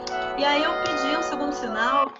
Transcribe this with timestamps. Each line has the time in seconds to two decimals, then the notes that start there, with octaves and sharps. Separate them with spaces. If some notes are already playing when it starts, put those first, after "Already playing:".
Already playing: A2 F#3 B3
0.09 E5 F#5
0.42 D#5 F5
1.70 D5 E5